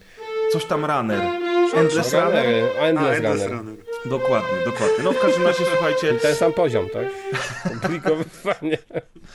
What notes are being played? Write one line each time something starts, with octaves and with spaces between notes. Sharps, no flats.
A4
F4
F4
A#4
C5
A#4
A#4
C5
A4
C5
A#4
A4
G4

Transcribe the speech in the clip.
Coś tam Runner. Endless Runner? Runner? Endless, A, Runner. Runner. Dokładnie, dokładnie. No w każdym razie słuchajcie. I ten sam poziom, tak? Komplikowanie.